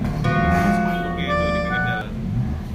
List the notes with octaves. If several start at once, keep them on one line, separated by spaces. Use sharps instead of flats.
F3 F#4
D5
F#5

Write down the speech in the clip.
spanduknya itu di pinggir jalan.